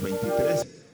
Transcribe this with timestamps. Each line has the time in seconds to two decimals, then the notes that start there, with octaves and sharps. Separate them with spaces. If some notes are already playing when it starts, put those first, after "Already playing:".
Already playing: A#4
0.11 D4
0.23 F4 G4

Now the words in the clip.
23